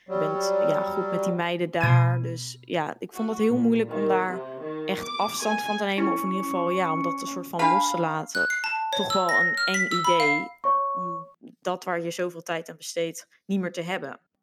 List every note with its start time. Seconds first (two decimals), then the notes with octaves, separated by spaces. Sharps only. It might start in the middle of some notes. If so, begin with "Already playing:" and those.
0.09 F#3 G3
1.81 B2 G#6 D#7
3.14 F#4
3.48 A#2
3.89 D#3
4.28 C3
4.62 D#3
5.01 D6
5.42 G#5
5.98 C#4 E4 C#6
7.59 D4 F5 A5 B5
8.35 F#6
8.50 C7
8.64 A5
8.93 C#5
9.10 E6
9.29 A#6
9.57 F6
9.74 B6
9.91 E6
10.04 B5
10.20 F5
10.64 C#5 C#6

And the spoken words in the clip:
Je bent ja, goed met die meiden daar. Dus ja, ik vond het heel moeilijk om daar echt afstand van te nemen. Of in ieder geval, ja, om dat een soort van los te laten. Toch wel een eng idee. Om dat waar je zoveel tijd aan besteedt, niet meer te hebben.